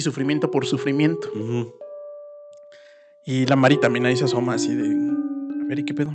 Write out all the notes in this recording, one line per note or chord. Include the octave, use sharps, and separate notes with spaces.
F#4
F#4
G#4
G#4
G#4
A4
B4
D5
B4
F#4
G#4
F#4
F4
D4
D4
C#4
D4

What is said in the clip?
sufrimiento por sufrimiento. Y la Mari también ahí se asoma así de, a ver, ¿y qué pedo,